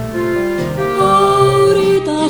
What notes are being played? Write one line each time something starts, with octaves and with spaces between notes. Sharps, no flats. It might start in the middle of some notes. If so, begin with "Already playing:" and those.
Already playing: A3
C3 F4
G3
C3
A#3 G4
G3
C3
A2
F3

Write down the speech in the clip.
Ahorita